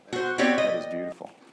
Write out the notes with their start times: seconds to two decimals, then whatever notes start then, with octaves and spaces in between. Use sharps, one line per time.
0.13 F#4 C5
0.38 B3 C4 F#4 G4 C#5 D5
0.58 D#5